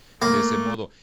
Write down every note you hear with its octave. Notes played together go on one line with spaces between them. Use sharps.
A3 A#3